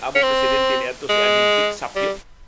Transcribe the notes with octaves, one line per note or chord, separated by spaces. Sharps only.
C#4
C4
G#3
G3